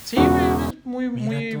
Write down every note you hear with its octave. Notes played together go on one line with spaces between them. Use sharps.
E1 E2 C#3 F#4